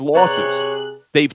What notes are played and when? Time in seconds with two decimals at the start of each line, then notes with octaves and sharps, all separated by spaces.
0.15 C3 G#4 B4 C#5 D5 A#5 F#6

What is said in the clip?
losses, they've